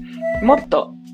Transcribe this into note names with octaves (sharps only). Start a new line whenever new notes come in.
E5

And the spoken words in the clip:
もっと